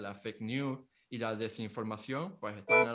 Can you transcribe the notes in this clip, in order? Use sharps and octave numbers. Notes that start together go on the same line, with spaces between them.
A4 B4 E5 D7